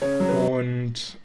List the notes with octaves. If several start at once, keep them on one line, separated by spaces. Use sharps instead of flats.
C#3 C#5
F#3
B4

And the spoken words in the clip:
Und